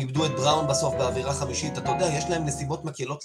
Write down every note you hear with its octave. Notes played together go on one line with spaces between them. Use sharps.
G2 D3 F#3 E4 C5
D#2 E5
E2 F#3 G4 B4
D4 A#4 C#5
F#3 B3 C#4
D2 C#3 E3 F5 G#5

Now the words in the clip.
איבדו את בראון בסוף באווירה חמישית, אתה יודע, יש להם נסיבות מקלות